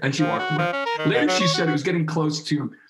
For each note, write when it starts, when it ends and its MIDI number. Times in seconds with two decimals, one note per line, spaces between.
0.19 0.34 53
0.39 0.56 66
0.58 0.71 53
0.73 0.81 61
0.86 0.97 70
0.98 1.08 51
1.13 1.22 47
1.27 1.35 54
1.40 1.53 73
1.54 1.63 66
1.66 1.74 66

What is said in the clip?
And she walked away. Later, she said it was getting close to